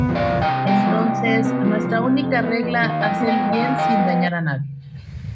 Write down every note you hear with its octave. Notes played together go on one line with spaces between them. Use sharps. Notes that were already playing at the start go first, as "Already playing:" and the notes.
Already playing: B3
F3
D5 F5
C2
D#5 G5
C3
B3 D#5 G5
F3
C2
C3
B3
F3
C2
C3
F2
B3
F2
D#3
F5
F2 D#5 G5
B3
D#5 G5
F2
F5 G#5
D#3
F2 D#5 G5
B3